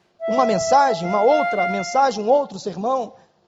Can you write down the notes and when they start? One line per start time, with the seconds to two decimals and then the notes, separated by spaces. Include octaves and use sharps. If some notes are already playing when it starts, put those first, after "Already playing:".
0.20 E5
1.02 F5
1.29 F5
1.57 F5